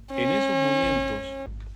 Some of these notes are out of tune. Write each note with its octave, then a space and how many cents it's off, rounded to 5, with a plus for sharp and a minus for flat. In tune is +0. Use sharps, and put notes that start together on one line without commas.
C#4 -35